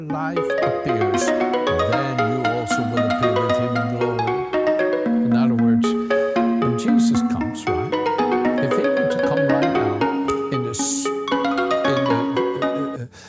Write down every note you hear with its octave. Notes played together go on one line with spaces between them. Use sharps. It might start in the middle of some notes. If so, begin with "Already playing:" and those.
C#4
G#4 B4
C#5
D#5
F4 G#4 F5
F4 G#4 F5
F#4 F#5
B3 F4 F5
C#5
D#4 D#5
B3 F#4 F#5
B4 B5
G#4 C#5 C#6
D#5 D#6
D#4 F5 F6
G#4 F5 F6
D#4 F5 F6
B3 F5 F6
B3 D#5 D#6
F5 F6
F#4 D#5 D#6
B4 B5
B3 D#5 D#6
B3 F5 F6
F#4 A#4 A#5
G#5
F#4 F#5
D#4 F#4 D#5
D#4 D#5
F#4 C#5
B4
A#3
A#3
A#3
G#4
G#4 C#5
A#3 F4 F5
G#4
A#3
B3
D#4
F#4 G#4 F#5
D#4 B4 B5
A#4 A#5
B3 G#4 G#5
F#4 F#5
B3 D#4 D#5
C#5
G#4 B4
C#5
B3 C#5
B4
C#5
C#4 B4
C#5
C#4 D#4 D#5
F4 F5
F#4 G#4 F#5
C#4 A#4 A#5
G#4
G#4
C#4
G#4
C#6
C#4 B4 B5
F5 F6
D#6
F#4 F5 F6
D#5 D#6
C#4 C#5 C#6
C#5 C#6
B5
C#4 A#4 A#5
F#4 B4 B5
C#4 D#5 D#6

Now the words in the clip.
life, appears, then you also will appear with him in glory. In other words, when Jesus comes, right? If he were to come right now in the in the